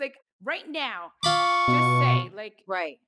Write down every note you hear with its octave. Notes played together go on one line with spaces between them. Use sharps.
F4 B5 C#6 D6
B2